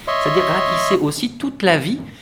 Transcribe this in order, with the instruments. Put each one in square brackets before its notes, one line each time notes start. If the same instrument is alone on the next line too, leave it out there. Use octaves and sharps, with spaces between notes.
[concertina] C#5 D#5 E5 C6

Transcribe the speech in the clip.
c'est-à-dire ratisser aussi toute la vie